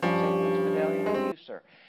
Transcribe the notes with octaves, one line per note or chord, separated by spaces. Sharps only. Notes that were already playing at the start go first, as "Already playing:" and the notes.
G2 F3 G3 C#4 G4
G#3
C4